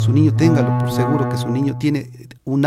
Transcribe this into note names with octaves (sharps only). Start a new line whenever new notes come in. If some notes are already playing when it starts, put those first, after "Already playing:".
Already playing: A2
B2
B2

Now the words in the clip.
su niño, téngalo por seguro que su niño tiene un